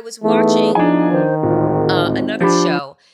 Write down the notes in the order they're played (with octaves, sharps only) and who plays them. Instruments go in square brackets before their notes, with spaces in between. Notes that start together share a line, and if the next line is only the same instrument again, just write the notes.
[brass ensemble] E3 B3 D#4 [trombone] A3 [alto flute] G#4
[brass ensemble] E2 F3 [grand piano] D4 G#5 [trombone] D#4
[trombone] D#3 [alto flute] C5
[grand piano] D1 [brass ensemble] G#1 [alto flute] F4
[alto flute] F4
[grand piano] F3 D4 B5 [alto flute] G4